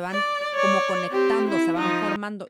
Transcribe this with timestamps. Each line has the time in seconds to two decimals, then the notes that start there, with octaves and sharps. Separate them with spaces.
0.11 D5
0.55 C#5 D5
1.11 C4 G4
1.48 E4
1.78 F3 D#4